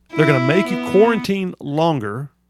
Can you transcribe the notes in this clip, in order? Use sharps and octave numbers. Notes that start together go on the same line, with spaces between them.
E4
B3